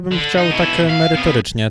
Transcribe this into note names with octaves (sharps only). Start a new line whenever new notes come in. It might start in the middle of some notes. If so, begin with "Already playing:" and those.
D3
D#4
B2 E4
F5
C3 B3